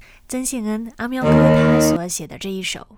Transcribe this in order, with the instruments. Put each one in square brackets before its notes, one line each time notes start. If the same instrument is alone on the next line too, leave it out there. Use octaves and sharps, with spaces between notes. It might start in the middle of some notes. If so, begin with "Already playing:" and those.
[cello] D#2 [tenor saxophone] D#3